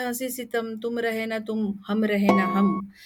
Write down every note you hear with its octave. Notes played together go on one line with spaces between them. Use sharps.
C#6